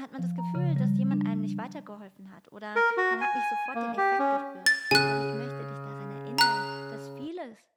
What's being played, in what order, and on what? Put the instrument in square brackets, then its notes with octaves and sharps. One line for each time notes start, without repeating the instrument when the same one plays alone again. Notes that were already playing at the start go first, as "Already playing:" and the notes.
[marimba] F3
A#5
C#3
G3
D4
[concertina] A#4
F#4
G#5
A#3
G4
C#4
[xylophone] A6
[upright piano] C#3 [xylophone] G#5 F#6
[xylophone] A#5 F#6